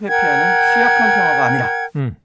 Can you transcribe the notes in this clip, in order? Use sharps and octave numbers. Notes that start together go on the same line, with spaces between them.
A#4 F#5 G5 G#6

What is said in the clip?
회피하는 취약한 평화가 아니라 음.